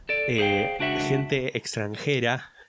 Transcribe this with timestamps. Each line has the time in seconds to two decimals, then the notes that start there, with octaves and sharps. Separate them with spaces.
0.09 A4 D5
0.38 G#4 C5 F5 G5
0.79 C#2 D4 F#4 E5 F#5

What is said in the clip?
Eh, gente extranjera